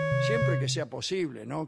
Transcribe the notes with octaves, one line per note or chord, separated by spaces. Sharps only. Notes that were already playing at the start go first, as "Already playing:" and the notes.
Already playing: D#3 C#5
C3
C3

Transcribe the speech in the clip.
siempre que sea posible, ¿no?